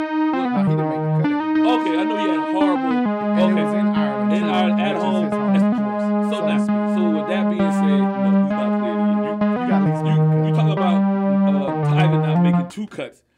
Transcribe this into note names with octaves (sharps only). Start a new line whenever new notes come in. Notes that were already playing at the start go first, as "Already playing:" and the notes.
Already playing: D#4
C4
B3
G3
D#3
D#3
D4
D#4
D#4
D4
C4
B3
G#3
G#3
G#3
G#3
G3
G#3
B3
G#3
G#3
G3
G#3
G#3
B3
G3
D#3
G3
D#3
D3
D#3
D#3
F3
F3